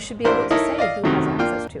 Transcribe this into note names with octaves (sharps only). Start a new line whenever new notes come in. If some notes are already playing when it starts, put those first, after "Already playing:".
A1 D4 E4 A#4 C5
D#4 E4 A4 A#4 C#5 D#5
D5 D#5 F5
F#2 C3 D#3 F#3 A3
A#3 D4 F4 G5 F6